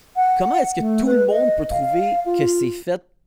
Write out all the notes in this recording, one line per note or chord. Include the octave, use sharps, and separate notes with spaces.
F#5
A3
B4
D#5
F5
F4